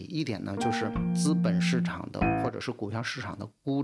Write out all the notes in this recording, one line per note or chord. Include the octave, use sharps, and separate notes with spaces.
A#3 G5
F3
A1 C#4 D#7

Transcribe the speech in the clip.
一点呢，就是资本市场的或者是股票市场的估